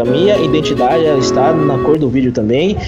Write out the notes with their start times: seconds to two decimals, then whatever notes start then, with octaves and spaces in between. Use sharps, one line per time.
0.05 B2 G#3 C#4 B4
0.34 F#4
0.61 G#4
0.76 F#4
0.90 F#4
1.04 F#4
1.18 B2 G#3 C#4 E4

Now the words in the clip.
A minha identidade ela está na cor do vídeo também.